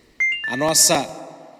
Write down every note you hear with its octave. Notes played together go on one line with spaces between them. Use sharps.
C7
F7
A6